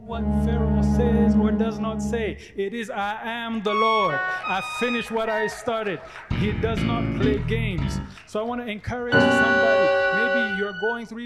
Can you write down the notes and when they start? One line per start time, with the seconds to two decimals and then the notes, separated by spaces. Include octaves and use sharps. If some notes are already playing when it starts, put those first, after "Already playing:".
0.11 D2 G#3
3.69 C#6
4.09 F#4
4.45 D#6
5.26 A#5
6.30 F1 D2 A#2
6.76 A1 A#2 C#3
7.22 C#2 B2 B3 C#4
7.37 D#1
7.78 F#1 C2
9.12 F#2 B2 A#3 G4 C#5 F#6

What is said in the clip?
what Pharaoh said says or does not say. It is, I am the Lord. I finished what I started. He does not play games. So I want to encourage somebody. Maybe you're going through